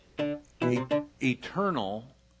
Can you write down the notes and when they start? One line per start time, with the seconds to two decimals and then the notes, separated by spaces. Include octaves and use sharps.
0.19 D3 D4
0.62 B2 E3 E4
0.76 C3 C4
0.91 D3 D4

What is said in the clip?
eternal